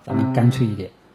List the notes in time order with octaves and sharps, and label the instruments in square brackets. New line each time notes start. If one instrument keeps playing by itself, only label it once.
[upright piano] C3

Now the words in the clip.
咱们干脆一点，